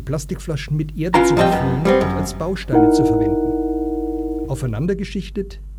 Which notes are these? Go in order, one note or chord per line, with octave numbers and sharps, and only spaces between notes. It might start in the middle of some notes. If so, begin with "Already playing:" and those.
C#4 E4 F4 B4 F5 A#5
F3 G3 C4 D#5 G5
F#2 B3
G3 B3 C4
F#2
D#4 E4 A#4 F#5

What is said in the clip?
Plastikflaschen mit Erde zu befüllen und als Bausteine zu verwenden. Aufeinandergeschichtet